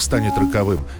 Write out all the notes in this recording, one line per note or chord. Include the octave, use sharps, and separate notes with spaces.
C#4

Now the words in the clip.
станет роковым.